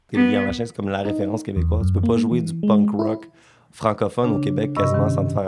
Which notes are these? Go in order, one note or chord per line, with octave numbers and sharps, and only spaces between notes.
B3
D#4
E2
F#2
A#3
E3
G#3
E4
C#3 D4
G2 C3 D#5 C#6 E6
G#2 D#3 C#4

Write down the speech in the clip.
Les Vulgaires Machins, c'est comme la référence québécoise. Tu peux pas jouer du punk rock francophone au Québec quasiment sans te faire